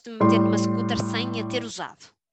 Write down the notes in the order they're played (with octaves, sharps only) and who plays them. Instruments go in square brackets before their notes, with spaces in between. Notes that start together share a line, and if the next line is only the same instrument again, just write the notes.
[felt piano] A2 G3 C6